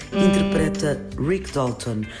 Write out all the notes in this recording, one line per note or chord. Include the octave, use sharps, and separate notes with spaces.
G3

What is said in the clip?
interpreta Rick Dalton,